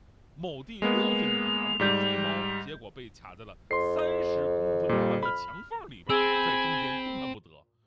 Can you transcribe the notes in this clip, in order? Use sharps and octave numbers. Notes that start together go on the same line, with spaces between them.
G#3 A#3 B3 F7
G#2 G3 G6
F2 C6 C7
A#2 G3
B5 F6
C4 G#4 G#5 B5 E6 D7